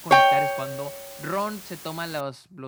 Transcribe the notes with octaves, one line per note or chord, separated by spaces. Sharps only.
C#5 G5